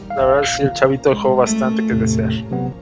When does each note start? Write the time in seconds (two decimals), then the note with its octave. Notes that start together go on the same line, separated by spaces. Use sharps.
0.10 F5
1.13 G#3
1.46 A3
1.91 E2 A2 C3
2.51 C3 F#3 B3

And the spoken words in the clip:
La verdad, sí, el chavito dejó bastante que desear.